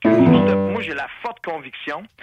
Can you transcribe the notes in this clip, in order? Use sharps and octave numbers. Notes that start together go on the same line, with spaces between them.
A2
A#2
F2
E2
G2